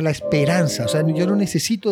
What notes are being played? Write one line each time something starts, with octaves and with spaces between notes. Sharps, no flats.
B2 G#3 C4 D#4 C5 D5
A2 F#3 A3 C4 D#4 C5 D5
A#4 C5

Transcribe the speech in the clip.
la esperanza. O sea, yo no necesito